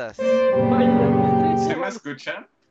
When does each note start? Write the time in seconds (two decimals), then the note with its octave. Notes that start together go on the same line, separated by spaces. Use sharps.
0.19 A#3 C5 D5
0.52 F#2 A#2 C#3 G3 A#3 B3
1.09 G4